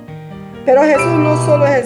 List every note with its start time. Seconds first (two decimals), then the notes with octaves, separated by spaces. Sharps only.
0.94 B2 E4 G4 E6 D7